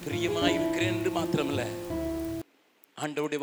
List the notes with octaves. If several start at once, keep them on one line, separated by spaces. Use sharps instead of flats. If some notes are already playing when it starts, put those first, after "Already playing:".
Already playing: F3
A2 F4
G#4
D4
F3 E4
A2
F3
A2
D2 E4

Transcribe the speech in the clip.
பிரியமாய் இருக்கிறேன் என்று மாத்திரமல்ல. ஆண்டவுடைய